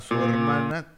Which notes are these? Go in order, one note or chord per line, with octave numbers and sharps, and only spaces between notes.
A#2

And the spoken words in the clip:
su hermana